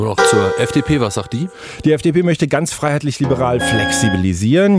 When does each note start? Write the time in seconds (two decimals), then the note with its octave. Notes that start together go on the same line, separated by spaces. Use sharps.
0.18 G4 A#4 B4
3.24 E2 F4
3.60 C#4 C5 F5 G5 G#6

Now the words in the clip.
wir noch zur FDP. Was sagt die? Die FDP möchte ganz freiheitlich-liberal flexibilisieren.